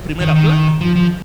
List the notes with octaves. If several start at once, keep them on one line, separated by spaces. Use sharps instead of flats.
D#3
D#3
F3
F3